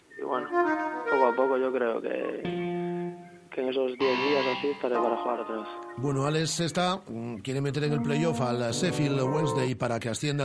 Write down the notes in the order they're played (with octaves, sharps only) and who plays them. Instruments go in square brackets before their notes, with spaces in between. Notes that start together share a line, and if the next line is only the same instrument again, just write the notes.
[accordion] D3
F4
D#4
D#4
B3
A#4
[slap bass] F3
[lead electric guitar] C3 G3
[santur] G#3 D4 F4 D#5
[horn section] A#3
B2 D3
D#3 E3 F#3 A4 C5 A#5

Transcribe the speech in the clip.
y bueno, poco a poco yo creo que, que en esos 10 días así estaré para jugar otra vez. Bueno, Alex está, mm, quiere meter en el playoff al Sheffield Wednesday para que ascienda